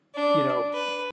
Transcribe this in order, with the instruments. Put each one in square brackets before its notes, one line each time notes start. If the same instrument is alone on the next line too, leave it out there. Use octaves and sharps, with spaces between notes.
[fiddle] D4
B4